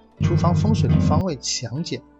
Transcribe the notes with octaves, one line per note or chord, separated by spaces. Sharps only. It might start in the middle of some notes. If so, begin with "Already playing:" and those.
G1 F2 D#3
G1 F2 D#3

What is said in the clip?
厨房风水的方位详解，